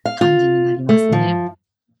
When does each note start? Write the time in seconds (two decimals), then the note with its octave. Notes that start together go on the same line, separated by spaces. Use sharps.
0.05 F5
0.21 F4
0.89 A3
1.12 F3